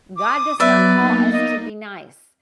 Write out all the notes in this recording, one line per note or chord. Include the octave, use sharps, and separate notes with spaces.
D6 D#6
F#3 B3 B4 D5 E5
A#3 D#4
D#5